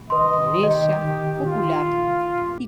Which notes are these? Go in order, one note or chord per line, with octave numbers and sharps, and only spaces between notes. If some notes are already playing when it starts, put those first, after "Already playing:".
D#3 B4 D#5 C6
G4 D#5
F4